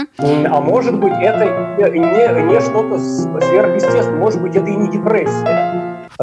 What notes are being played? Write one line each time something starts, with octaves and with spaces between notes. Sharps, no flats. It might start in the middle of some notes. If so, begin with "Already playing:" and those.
C3 F5
F3
C3
F3
G5
A#2 F5
F5
F3 E5
C#5
F3 E5
F3
F5
F3 E5
F5
A#2 A#4
G#4
C3 C#5
C3
C3
E3
C3 C5
F3
C5
A#2 A#4
A#2
E3
E3
F3
F3
A#2 G#4
F3 E5
F5
F3